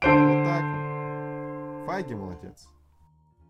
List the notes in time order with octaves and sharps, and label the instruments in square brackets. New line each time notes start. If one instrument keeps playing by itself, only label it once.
[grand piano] D3 C5 D7